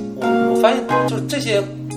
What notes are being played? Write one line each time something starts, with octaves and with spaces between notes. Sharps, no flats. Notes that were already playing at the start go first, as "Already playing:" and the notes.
A#3 F#4 A#4 F5
D#4 G#4 B4 C6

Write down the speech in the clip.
我我发现，就这些